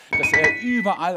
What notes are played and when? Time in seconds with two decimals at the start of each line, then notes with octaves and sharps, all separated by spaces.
0.13 C#7
0.23 D#7
0.34 B6
0.44 B6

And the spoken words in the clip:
dass er überall